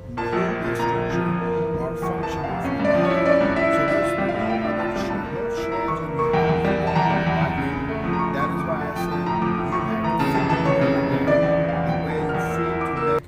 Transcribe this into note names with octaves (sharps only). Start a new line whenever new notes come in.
A#2 A5
A#1
A#1
A#2
A#2 A#5
A#1
F3
F3
A#3
E3
A#3
A#3
E2 C#6
E3 A5
E3
F1 F5
C#4 F5
G2
D5
F3
C#5
E4
C#4 D5
G2
E4 E5
E4
D4 E5
F4
G3
F5
A2
F4 G5
D4
F4 A5
G3
G2 A5
A#3
A#3
E4
E4 A#5
E3 C#6
A#3
A#3 C#6
E2 G5
E2
G3
E2
A5
E2 A#5
G3
E2
E2
C#3
C#3
A3
F3
A#5
A3 C#6
C#3 C#6
F3
D6
D2
A3 A5
F3 G5
F3 A5
A2 A#5
F3 D6
A2
A2 C#6
A3
E3 A#5
C#3 A5
F1 A5
E3 A5
E3 C#5
C#3
F1
C#3
E3 D5
E2
D5
E3
E2 F5
E2 G5
A#3
A5
E2
F6
E2
A#3 E6
E4
E4 D6
A#3 E6